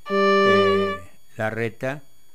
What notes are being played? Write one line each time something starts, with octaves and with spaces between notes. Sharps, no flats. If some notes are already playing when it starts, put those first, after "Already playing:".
G3 D5